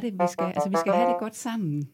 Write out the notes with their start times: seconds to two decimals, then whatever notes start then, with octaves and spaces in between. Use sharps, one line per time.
0.20 F3
0.39 E3
0.57 D3
0.74 E3
0.88 G3
0.92 F3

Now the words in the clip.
det, vi skal, altså vi skal have det godt sammen,